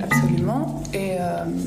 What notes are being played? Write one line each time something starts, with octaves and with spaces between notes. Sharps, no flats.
D3 A#3 B3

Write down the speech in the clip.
Absolument. Et,